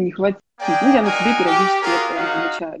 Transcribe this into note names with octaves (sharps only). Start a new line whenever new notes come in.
A#3 G#4 D5 G5
D#4 F#4 G#4 A#4 G#5
G4
C#4 F4 F#4 G#4 A#4
C#4 D#4 F#4 F5